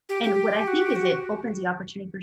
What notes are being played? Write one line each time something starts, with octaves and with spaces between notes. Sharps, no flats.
G4
G4
F#4
G4
F#4